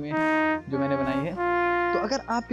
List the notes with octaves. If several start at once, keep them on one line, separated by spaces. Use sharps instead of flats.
D#4
C#4
F4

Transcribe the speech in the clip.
में, जो मैंने बनाई है तो अगर आप